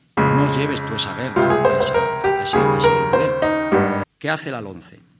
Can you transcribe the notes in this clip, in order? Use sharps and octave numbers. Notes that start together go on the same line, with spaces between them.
F2 C#3 G#3
C#2 C3 G3 F4
G#4
C5
C5
A#4
G4
D#2 C#3 G3 G#4
A#4
C5
D#4
G#1 G2 G3